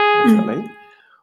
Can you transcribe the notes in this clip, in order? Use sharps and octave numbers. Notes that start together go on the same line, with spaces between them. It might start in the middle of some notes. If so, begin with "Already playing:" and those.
Already playing: G#4